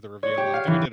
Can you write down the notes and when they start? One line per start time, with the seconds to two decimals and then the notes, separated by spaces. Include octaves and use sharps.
0.23 C#5
0.37 G4
0.54 F5
0.67 E3